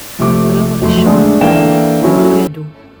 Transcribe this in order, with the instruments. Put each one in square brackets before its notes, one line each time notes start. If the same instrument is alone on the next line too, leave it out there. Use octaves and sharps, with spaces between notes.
[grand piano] A#1 C3 A3 D6
F1 F#3 A3 C6
D3 G#3 A3 D4
E3 A#3 D4 A4 G5 E7
F#3 C#4 E4 F#4 A4